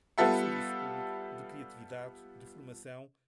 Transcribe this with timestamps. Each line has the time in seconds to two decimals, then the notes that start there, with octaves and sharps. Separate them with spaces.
0.18 G3 B3 F4 A4 E5 F#5